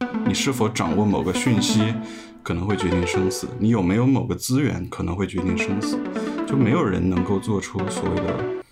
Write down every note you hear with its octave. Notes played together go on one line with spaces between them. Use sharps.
B3
A3
B3
B3
A3
B3
D4
B3
A3
E4
F#4
A4
B4
A4
F#4
B3
A3
A3
B3
D4
B3
F#3
A3
D4
E4
A3
F#3
A3
B3
F#3
A3
B3
D4
D4
E4
F#4